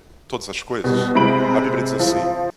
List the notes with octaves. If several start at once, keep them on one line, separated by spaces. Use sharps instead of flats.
B2 G3
C3 G#3 B5 D7 F#7
F3